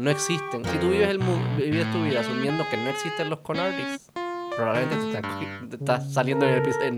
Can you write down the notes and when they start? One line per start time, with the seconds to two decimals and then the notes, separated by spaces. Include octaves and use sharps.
0.08 G4 G5 C#6
0.64 F2 F3 F4 A#4 F6
1.21 B1
1.72 A2
2.10 A3
2.50 G#4
3.55 C#4
4.16 F4
4.52 D5
4.75 D#3
4.92 A3
5.23 G2
5.80 C#3
6.31 A4 A#4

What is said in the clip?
no existen, si tú vives, el mu- vives tu vida asumiendo que no existen los con artists, probablemente te, están, te estás saliendo en, el en